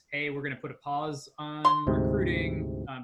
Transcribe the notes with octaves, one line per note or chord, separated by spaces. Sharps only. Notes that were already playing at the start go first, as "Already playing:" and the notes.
C6
D2 G#2 C3